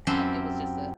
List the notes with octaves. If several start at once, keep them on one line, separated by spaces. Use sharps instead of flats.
F#2 C4 E4 G4 A5 C6